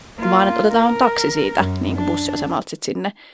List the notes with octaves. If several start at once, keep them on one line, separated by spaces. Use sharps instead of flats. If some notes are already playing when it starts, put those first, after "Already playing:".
A#3 F4
A#4
F#2
D4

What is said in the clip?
vaan että otetaan taksi siitä niin kuin bussiasemalta sit sinne.